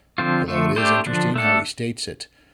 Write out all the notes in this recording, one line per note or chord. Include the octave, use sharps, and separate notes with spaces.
D3 F3 C4 F4
D3 F3 A3
A3 D4 G4 C5
D3 F3 D4
A3 D4 A4